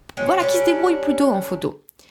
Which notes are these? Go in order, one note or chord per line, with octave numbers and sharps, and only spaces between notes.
G#3 C4 C#4
G3 C#4 D4